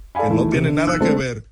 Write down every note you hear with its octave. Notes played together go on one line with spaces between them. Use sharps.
A4 D5 F5 G#5 B5
E2 D#3 A3 E4
E1 C3 C#7
D3
B1 E6 F#6
G#3 A3 C4 D4 A4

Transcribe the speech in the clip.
que no tiene nada que ver.